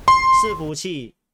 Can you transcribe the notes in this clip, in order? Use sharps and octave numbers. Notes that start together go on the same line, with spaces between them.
C6